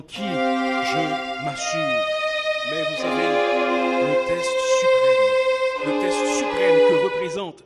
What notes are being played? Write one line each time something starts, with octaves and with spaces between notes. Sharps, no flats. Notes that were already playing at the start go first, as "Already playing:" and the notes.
C4 G4 F5
D#5
C4 F4 G#4 D5
C5
C5
D4 G#4 C5
B4